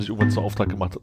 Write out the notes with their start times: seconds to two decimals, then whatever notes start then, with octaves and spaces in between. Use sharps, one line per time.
0.21 G#2 B3
0.66 F#2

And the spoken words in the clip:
sich irgendwann zum Auftrag gemacht,